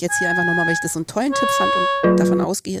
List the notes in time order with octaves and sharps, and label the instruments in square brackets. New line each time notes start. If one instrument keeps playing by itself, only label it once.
[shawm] G#5
C#5
[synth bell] F#3 F4 B4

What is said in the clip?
jetzt hier einfach nochmal, weil ich das so einen tollen Tipp fand und davon ausgehe,